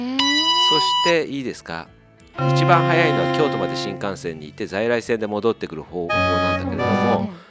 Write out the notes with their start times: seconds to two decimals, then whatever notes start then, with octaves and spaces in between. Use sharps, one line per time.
0.20 B5
2.39 C#3 C4 F4
6.10 F#2 C#4 D#5 G#5
6.78 G#2 B2 G3 D5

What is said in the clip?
そしていいですか？一番早いのは京都まで新幹線に行って在来線で戻ってくる方法なんだけれども、ね